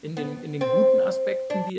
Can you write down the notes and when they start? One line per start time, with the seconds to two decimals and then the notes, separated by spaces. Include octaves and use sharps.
0.17 B3
0.61 C4
1.50 D4